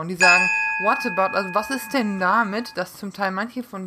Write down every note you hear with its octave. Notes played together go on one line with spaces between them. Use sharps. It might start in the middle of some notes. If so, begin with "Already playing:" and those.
A5 G#6 D#7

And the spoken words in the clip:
Und die sagen, what about, also was ist denn damit, dass zum Teil manche von